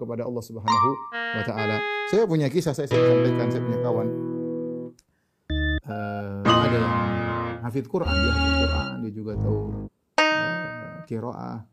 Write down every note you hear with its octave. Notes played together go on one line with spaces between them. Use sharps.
A#5 C6 D6
A#3
G#4
B2 E3
D2 D#4 A6
F5
F2 A#2 D#5 C6 D#6 F#7
D#2 C#4 F6
G#1
D#4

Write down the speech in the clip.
kepada Allah Subhanahu wa taala. Saya punya kisah saya sering sampaikan, saya punya kawan uh, ada yang hafid Quran, dia hafid Quran, dia juga tahu uh, qiraah,